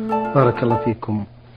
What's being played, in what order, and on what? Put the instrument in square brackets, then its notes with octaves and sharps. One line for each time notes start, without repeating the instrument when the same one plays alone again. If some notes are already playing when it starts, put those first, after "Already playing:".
Already playing: [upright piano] A3
[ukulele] A4 D5 A5
F4
A4 D5 A5
F4
A4 D5 A5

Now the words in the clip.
بارك الله فيكم.